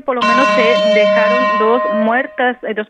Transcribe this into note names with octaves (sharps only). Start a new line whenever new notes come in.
D#5 C6